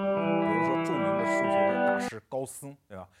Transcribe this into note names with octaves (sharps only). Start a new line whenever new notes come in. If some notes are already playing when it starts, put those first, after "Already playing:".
Already playing: G3
E3
E4
E3
G3
E4
G3
B3